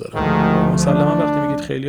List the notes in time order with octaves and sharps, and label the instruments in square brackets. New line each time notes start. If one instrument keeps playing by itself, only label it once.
[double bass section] D2 F3 A3 [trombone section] G#2 D#3
[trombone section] D4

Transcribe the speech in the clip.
دارن. خب مسلما وقتی میگید خیلی